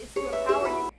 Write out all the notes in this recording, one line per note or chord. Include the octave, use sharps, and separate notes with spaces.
G#4 C#5
B4 E5
G#4 E5
F#4
E4 B5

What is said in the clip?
It's to empower you